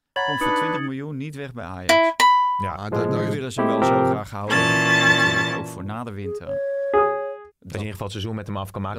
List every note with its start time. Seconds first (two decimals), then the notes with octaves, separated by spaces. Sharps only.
0.16 C#5 F#5 A#5 B5 G#6 A6 F#7
0.41 D4 D#4 B4 D#6 C#7
1.89 E4
2.20 B5
2.91 A2 F3 G#3
3.58 G#3 A3 C4 E4 G4
3.82 C3 F3 C4 G4 A#4
4.49 A#2 E3 C#4 A5 A6
6.23 G#4
6.46 C#5
6.94 G#4 D#6